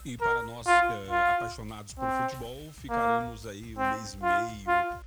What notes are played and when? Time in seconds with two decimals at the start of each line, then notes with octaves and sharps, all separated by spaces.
0.21 A#4
0.67 F4
1.11 F4
2.00 C4
2.90 A#3
3.79 C4
4.23 F4
4.68 F4